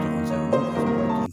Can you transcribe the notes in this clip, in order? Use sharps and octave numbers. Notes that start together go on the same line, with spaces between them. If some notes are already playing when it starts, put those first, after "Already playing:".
Already playing: F#2 D#3 A#3 D#4
C#5
C5
C2 C3 D#3 A#3 A#4
A#4
C#5
A5